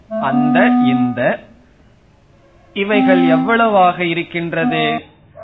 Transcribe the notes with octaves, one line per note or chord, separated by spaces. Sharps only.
A3
A#3
B3
C4
B3
A#3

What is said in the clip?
அந்த இந்த. இவைகள் எவ்வளவாக இருக்கின்றது?